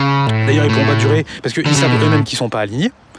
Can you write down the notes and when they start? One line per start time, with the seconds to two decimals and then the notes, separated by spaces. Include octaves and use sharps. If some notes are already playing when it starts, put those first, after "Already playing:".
Already playing: C#3
0.27 A2
0.69 A2
1.66 D3
1.76 C#3
1.86 B2
1.96 A2